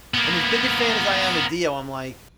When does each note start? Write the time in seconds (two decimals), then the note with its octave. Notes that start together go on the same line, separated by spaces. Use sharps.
0.14 A#3 B3